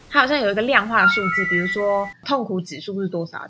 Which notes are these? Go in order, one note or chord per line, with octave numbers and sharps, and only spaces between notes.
F6
C#7
E6
B6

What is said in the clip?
它好像有一个量化的数字，比如说痛苦指数是多少？